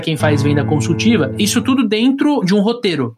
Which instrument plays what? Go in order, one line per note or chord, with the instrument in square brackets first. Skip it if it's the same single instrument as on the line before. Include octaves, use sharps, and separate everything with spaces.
[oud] F#2 A2